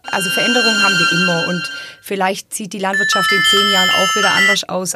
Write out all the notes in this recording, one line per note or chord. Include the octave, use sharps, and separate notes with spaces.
F6 G6
A6
E6
C7
G7
E6
G7
F7
F6
B6